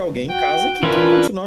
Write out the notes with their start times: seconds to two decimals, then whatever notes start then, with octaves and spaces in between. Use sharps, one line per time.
0.30 F#4 G5
0.83 E3 C#4 D4 F4 A#4 B4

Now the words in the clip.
alguém em casa que quer continuar